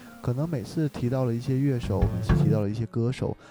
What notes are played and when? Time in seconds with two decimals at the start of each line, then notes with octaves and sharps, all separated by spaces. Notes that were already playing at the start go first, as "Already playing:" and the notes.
1.83 G2
2.02 A2
2.29 D3 F3